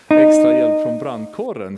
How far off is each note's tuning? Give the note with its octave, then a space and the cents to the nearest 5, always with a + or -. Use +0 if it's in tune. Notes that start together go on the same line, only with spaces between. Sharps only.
D#4 -15